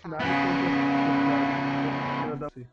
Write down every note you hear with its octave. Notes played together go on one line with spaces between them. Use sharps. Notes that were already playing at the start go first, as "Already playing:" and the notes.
C#3 B3